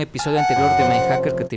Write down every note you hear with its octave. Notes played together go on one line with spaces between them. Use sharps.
G#5 A5 F6
F#5
F#2
F1 C5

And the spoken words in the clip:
episodio anterior de Mindhacker que te